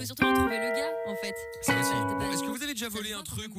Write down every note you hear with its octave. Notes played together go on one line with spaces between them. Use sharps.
C4 G4 G5 C6
A#4 E5
C#4 B4 B5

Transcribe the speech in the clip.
faut surtout retrouver le gars, en fait. Ça aussi. Bon, est-ce que vous avez déjà volé un truc même.